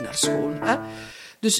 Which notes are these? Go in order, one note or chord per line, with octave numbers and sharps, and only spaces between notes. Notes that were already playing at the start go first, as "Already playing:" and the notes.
Already playing: D5
D3 A3 E4
A2